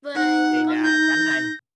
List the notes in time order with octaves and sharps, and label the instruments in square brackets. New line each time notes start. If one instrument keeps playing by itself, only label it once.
[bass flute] D#4 [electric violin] F#5
[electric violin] G6 A#6